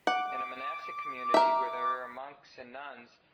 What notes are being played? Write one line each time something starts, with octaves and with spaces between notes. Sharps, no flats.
F#5 D6
A#4 E5